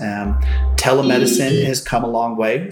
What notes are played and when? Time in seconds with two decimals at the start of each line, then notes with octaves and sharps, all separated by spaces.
0.25 C2
1.03 G#3 A#3 C4 F4 F#4
1.48 B2 E3 C#4 G4 G#4